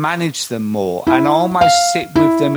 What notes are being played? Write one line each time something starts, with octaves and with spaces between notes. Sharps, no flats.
E4
F5
E4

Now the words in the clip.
manage them more and I almost sit with them